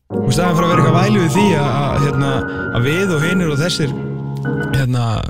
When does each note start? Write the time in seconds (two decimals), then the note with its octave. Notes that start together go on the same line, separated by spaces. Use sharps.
0.10 G#2 F#3 A#3
0.45 C6
0.59 C#6
0.72 C2 A#2 F3 G#3 D#6
1.35 G#2 F3 G#3 A#5
1.65 C6
1.96 F#2 C#3 F#3 A#3 D#6
2.13 F6
2.28 F#6
2.43 F#6
2.58 A#2 F#3 A#3 F6
2.75 F6
2.90 F6
3.05 F6
3.20 D#2 C#3 G#3 F6
3.83 C#2 C#3 G#3
4.45 D#2 C#3 G#3 F#6
4.60 F#6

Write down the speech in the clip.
Þú veist, það er að vera eitthvað vælu við því að, að, hérna, að við og hinir og þessir hérna,